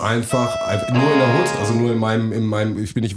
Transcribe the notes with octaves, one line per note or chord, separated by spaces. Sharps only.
E5
C#3 G#3 A#3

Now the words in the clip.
Einfach, einfach nur in der Hood, also nur in meinem, in meinem, ich bin nicht